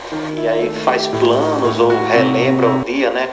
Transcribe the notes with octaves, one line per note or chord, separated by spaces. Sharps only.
D#3
E4
A3
G4
A2
F#4
A2
F#4
C3
C3
C3